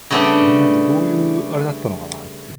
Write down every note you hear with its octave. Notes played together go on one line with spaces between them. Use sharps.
C#3 G3 A3 B3 C#4 D4